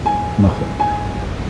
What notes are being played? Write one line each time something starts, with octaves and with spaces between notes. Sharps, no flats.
G#5
G#5